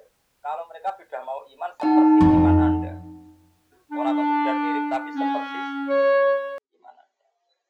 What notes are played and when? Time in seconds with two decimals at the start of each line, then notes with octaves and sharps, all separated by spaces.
1.80 D#4 F#5 A5
2.21 F2
3.91 D4
5.15 C#4
5.88 C#5